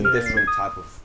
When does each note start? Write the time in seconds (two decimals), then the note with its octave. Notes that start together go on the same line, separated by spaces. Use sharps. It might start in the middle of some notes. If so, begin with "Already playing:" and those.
0.05 F6
0.15 A6
0.26 C7
0.37 G#6
0.47 D#6